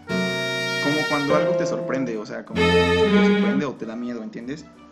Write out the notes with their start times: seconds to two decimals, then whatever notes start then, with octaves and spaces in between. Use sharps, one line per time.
0.09 C3 F#3 A3 A#4
1.30 E3 F3 G3 C5
2.56 F2 A4 D#5
3.07 G3 G#3